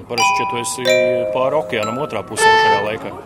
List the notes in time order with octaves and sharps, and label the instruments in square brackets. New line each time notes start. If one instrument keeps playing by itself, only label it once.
[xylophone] G5 B5 D#7
C5 D#5 D7
E6
[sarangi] A4